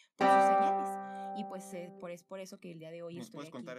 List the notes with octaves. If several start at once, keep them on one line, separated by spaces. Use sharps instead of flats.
G3 C4 G4